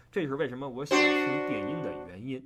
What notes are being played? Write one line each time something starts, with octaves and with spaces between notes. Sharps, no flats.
D4 F#4 C5